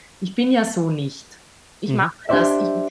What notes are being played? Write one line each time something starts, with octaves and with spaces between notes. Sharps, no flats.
D4 G4 C5 D5 E5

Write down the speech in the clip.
ich bin ja so nicht. Ich mhm. mache das, ich,